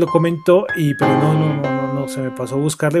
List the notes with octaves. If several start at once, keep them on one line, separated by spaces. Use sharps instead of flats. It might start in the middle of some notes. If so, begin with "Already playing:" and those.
C6
G#6
A2 D#3 C4 G#4
C4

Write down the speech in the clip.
comentó y pero no, no, no, no, no, se me pasó a buscarle,